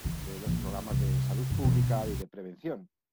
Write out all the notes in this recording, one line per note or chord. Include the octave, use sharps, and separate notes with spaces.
D3
A#1
C2
G2
B2
C2